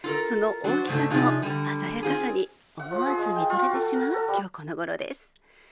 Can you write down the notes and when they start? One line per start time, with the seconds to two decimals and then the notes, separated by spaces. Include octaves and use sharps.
0.04 F4 A4 A#4
0.64 F#3 D4 C5
0.88 G#2 C#3 A3 D4
1.10 C3 F3 D4 D#4 F4 G#4
1.42 D3 G3
2.03 C4 F4 G#4
2.79 F#5
2.91 F3
3.07 G#4
3.19 G#3
3.36 G5
3.50 F4
3.62 F#4
3.74 A4
3.94 A#4
4.14 A4
4.28 G3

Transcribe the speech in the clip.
その大きさと鮮やかさに思わず見とれてしまう今日この頃です。